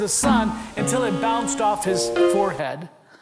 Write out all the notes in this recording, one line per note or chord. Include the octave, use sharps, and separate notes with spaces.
B1 A3 B3
C#3 B3 C#4
A#2
F4 C5 D#5
G#4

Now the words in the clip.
the sun until it bounced off his forehead.